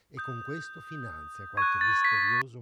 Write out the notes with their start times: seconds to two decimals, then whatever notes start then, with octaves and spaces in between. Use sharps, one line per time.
0.17 D#6 G6
1.57 C#6 F#6 G#6
1.81 A6
2.04 B6